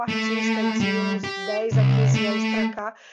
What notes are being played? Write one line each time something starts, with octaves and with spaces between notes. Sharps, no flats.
A3
G3
G4
C2
A3